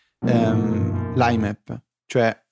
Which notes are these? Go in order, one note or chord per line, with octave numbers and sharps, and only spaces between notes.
B1 A#2 F3 A#3
G#2
G2
F#2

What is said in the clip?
è um, l'IMAP, cioè